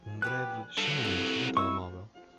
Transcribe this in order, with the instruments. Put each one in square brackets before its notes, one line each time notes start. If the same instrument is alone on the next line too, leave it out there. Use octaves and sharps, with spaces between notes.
[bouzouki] B3 G4 B4 [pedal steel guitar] F#6
[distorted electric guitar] G2 F#3 [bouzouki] A4
[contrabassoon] C2 [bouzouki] A4
[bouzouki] D#4 E4 [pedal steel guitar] C#6 E6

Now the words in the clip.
um breve chamamento do meu telemóvel,